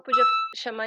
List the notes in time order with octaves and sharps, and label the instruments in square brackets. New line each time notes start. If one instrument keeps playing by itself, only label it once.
[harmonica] E6